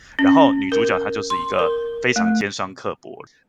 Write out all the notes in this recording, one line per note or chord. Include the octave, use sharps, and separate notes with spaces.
C#4
A#4
C6
A#4
A3